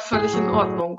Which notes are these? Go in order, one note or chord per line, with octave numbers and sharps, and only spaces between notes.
A2 G#4
F#3
A2